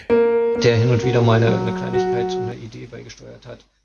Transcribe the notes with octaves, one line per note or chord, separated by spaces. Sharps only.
A#3
A#3
F#4
F#3
F#4